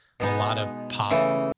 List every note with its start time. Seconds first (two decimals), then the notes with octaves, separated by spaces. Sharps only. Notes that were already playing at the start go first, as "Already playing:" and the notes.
0.20 B2 G#3 B3 D#4
1.10 C#3 E3 A3